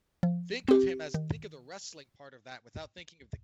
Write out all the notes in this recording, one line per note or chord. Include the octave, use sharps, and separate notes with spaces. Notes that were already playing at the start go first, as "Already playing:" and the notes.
F3
C4 G4
D#3